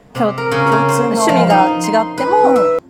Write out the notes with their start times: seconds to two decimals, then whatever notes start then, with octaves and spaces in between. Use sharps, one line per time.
0.15 C3
0.38 A#4
0.51 C#3
0.72 C#3
0.89 C5
1.29 F3
1.50 D#4
1.84 C6
2.18 B4
2.56 E5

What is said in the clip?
共通の趣味が違ってうん。も、